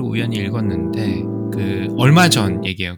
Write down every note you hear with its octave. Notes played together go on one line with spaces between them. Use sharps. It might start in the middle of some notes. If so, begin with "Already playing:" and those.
Already playing: A2 E3 G3 A#3
A2
E3 G3 A#3
A2
E3 G3 A#3
A2
E3 G3 A#3